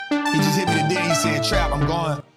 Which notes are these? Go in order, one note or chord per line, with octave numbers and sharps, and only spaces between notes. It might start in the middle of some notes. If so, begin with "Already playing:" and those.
Already playing: G5
D4
A5
G3
A2 G5
D4
E5
A2
G1 D5
D3